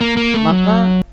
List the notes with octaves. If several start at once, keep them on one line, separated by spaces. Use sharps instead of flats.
A#3
A#3
A3
F#3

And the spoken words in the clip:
maka